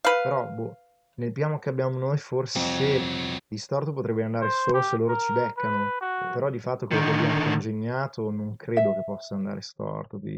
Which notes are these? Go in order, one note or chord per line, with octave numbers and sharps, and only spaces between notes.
B4 F5
C2 F2 F#3
C5
G4
A#4
B4
F#4
D3 D#3
E5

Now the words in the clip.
Però, boh, nel piano che abbiamo noi forse di storto potrebbe andare solo se loro ci beccano. Però di fatto quello che abbiamo congegnato non credo che possa andare storto più di